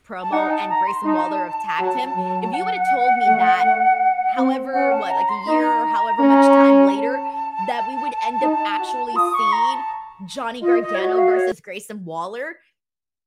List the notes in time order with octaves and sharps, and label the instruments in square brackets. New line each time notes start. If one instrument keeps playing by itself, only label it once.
[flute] A5
[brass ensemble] D#4 [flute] F#5
[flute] A5
A#5
C6
[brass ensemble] D#4 [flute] A5
[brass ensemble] F#3
F#3
[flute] F#5
[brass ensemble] A3
A3
C4
[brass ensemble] C#4 [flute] F#5
[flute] A5
A#5
C6
[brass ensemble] D#4 [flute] A#5
[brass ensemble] C#4
[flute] A5
[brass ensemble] D#4
F#4
[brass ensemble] F4 [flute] D#6
[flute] C#6
A#5
A5
[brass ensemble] F4 [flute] D#5
[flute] D#5
C#5
[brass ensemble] F#4 [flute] D#5
[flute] F5
D#5
C#5